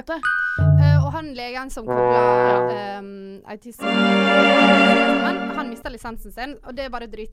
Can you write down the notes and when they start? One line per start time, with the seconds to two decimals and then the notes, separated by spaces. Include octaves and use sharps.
0.23 D#6 F#6 G6
0.59 F#2 D3
1.88 B2
3.82 G3 A#3 C#4 D5 F5